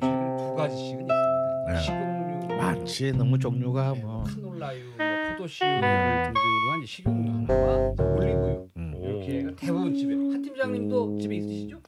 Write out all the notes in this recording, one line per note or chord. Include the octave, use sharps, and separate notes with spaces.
C3
E5
F3
A#4
C3 F#3
C#3 G#3
D#4
F#4
B3
C#6
A2 A#3
G1 C3
C#2 F#2 A2 D3
C#4
C#4
G#2